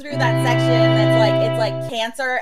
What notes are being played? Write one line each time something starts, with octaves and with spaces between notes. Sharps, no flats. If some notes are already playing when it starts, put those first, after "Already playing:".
C3 E4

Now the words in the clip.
through that section that's like it's like cancer